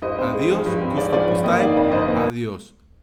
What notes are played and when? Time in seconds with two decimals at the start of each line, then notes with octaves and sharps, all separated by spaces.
0.02 G2 C5 D#5
0.18 C4 C5
0.34 G#3
0.50 F3
0.66 G2
0.81 C4
0.97 G#3 D5
1.12 F3 D5
1.28 G1
1.44 A#3 D#5 G5
1.60 D#3 D5 F5
1.76 F2
1.92 G1 C5 D#5
2.07 A#3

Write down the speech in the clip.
adiós Custom Post Type, adiós